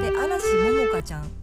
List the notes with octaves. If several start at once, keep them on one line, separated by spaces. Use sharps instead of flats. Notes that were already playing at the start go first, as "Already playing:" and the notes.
Already playing: G4
A4